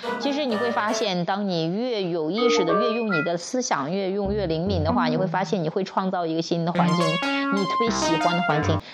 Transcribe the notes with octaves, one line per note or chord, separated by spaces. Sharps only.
C2 G#3 A#3 B4
G#5
A1 G3 D5 D#5
A4 C#5 E5
D4 A#4 D#6 C#7
F5 A5
G#4 D5 D#5 C#6 D6 G6
D#7
E6 F6 B6 D#7
C#2
F#2
B3
E3
F3
C6
C#5
C#4
C6
C2
D#4
F5
D3
G2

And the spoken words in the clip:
其实你会发现，当你越有意识的，越用你的思想，越用越灵敏的话，你会发现你会创造一个新的环境，你特别喜欢的环境。